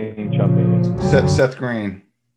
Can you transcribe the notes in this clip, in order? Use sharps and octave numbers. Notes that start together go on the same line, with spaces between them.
A#2 C#3 F3
C2 F#2 D3 F#3 G3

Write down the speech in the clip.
saying, Chumpy. Seth, Seth Green.